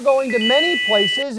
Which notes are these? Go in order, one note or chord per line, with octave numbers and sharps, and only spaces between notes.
D#7
E7
B6
F#7
F#7